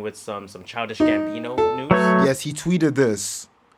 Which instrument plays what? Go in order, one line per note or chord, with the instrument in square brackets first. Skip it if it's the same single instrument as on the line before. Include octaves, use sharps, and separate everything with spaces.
[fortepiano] D#4
A4
[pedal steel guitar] F#3 A3 C#5 [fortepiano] B4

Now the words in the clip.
with some some childish Gambino news. Yes, he tweeted this.